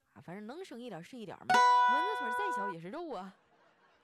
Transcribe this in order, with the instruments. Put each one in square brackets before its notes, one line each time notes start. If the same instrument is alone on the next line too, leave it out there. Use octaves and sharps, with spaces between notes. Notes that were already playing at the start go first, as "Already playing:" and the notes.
[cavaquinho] B4 F#5